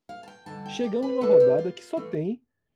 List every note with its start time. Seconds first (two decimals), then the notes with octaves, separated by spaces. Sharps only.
0.09 F5
0.23 A5
0.28 G5
0.46 F2 D3 G3 A5
0.66 G5
0.84 D5
1.02 B4
1.21 B2 B3 D4 A4
1.40 G4
1.58 F4
1.97 E3 A3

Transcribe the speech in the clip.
Chegamos numa rodada que só tem